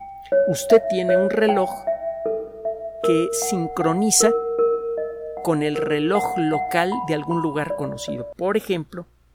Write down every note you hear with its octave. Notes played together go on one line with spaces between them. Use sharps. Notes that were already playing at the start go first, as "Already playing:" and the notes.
Already playing: G5
C#5
E5
C#5
G5
E5
A4
E5
A#4
F#5
F#5
A#4
A#4
D#5
F#5
A#4
F#5
F#5
B5
B5
D5
D5